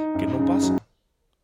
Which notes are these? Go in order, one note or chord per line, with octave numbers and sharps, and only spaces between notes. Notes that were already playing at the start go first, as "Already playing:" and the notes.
Already playing: D#4
F#2
C#3
F#3